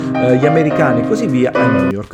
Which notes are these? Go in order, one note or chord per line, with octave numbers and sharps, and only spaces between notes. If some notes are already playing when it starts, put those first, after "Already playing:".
Already playing: C3 D#3
D#5 G5
D5 F5
C3 D#3 C5 D#5
C3 F3 B4 D5